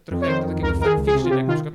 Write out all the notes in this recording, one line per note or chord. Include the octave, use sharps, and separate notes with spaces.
F2
C#5
D#3 C5
F2
C#2 A#4
D#3 A#4
G#4
C#2
G#4
C3
F4
C3 G4
D#3 F4